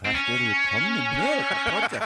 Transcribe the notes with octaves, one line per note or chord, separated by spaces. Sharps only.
C4
C#4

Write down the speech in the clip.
hvert eru við komnir með þetta projekt